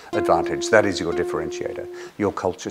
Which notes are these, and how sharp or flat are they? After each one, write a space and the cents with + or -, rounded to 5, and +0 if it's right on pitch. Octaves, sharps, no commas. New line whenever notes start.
F4 -20
F4 +30